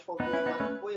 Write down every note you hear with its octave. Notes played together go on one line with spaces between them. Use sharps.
B3 D#4 B4
C#4 E4
B3 D#4
A3 C#4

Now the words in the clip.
faltou de fato foi